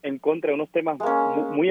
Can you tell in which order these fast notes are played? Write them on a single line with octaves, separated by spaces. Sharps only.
G#3 A#3 C#4